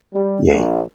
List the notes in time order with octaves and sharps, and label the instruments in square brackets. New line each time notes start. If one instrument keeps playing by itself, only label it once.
[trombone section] G3
A#1